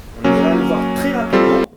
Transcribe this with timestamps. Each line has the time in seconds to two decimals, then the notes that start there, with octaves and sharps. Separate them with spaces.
0.24 F#3 A#3 C#4
1.33 G3 C4 F4 A4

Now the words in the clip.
On ira le voir très rapidement.